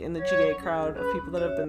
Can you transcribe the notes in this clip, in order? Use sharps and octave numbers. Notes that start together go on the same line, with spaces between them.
F#3 C#5
C#4 G#4
C#4 B4
F#4 C#5 E5